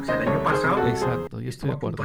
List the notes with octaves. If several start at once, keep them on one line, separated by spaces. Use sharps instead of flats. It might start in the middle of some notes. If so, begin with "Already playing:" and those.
Already playing: C#3
D#2 C5 D#5
C2 A4 C#5
D#3
G#4 C5
C3
F#4 A4
C2
E2 G#4 C5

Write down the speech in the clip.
O sea, el año pasado Exacto, yo estoy de acuerdo.